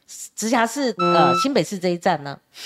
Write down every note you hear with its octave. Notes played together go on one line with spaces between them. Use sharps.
F3 E6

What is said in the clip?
直辖市呃新北市这一站呢？